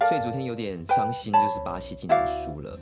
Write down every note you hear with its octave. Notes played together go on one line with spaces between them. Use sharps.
A4 A#4 D5 F5
B4 G5
C#5 A5 B5
E4 F#4 D5 F5